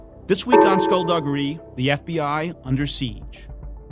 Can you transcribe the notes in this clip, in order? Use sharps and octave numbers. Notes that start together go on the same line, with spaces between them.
E4 F#4 G#4 A4 C#5 A5